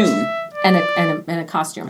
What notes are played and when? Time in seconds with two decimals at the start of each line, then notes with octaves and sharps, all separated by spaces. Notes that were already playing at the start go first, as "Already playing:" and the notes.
Already playing: E5
0.54 D5